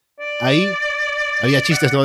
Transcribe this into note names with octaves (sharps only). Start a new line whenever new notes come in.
D5
F#5